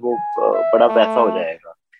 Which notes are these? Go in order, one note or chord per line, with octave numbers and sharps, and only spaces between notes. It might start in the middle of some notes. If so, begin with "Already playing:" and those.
G#5
E5
A3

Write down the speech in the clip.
वो बड़ा वैसा हो जाएगा।